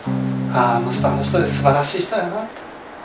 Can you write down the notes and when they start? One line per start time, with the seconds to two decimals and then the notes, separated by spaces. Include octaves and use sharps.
0.06 C3 G3 C4
0.95 F2 C#3 G#3 C#4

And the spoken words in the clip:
あああの人あの人で素晴らしい人やなって。